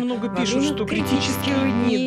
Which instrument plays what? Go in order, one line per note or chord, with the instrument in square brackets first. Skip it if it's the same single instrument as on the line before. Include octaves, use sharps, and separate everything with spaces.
[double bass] E2 C3 [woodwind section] G3
[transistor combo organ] G2 [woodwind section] E3 C4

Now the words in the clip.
много пишут, что критические дни, дни